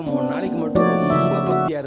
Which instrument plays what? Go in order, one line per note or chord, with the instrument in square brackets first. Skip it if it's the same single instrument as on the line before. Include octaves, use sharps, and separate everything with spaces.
[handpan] B3 C4 D4
A#3
F3 A3 D#4 F#4 C#5 D5
C#3 E5
F#4 E5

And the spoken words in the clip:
மூணு நாளைக்கு மட்டும் ரொம்ப பக்தியாக